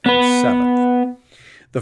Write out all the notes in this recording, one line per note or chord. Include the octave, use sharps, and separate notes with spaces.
B3 B4